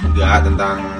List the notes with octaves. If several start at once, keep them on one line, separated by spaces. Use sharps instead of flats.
D#2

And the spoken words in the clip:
Enggak tentang